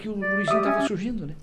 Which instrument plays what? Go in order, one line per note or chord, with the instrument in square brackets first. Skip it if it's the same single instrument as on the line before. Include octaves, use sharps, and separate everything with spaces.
[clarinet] D5
[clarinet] G4 [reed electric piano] E5 D#6
[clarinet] C#4